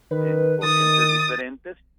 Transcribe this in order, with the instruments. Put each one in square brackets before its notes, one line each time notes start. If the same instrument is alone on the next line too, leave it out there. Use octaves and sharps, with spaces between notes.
[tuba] D#3 [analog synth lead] B4
[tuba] D#3 [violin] D#6 [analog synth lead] A6